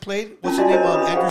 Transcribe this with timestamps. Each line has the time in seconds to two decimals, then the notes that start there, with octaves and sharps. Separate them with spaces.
0.44 C#4 F4 A#4 A5
0.58 F4 F#4 D5 D#5 G#5 C6
0.71 D4 A#4 C5 C#5 D#5 A#5
0.82 G#4 B4 D#5
0.94 D4 F4 B5 D#6
1.13 G#4 C5 F5 F#5 B5